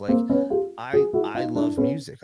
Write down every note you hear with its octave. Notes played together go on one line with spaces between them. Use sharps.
A#3 C4
B3 C#4
F4 G4
F#4 G#4
E4 F#4
D#4 F4
D4 E4
B3 C#4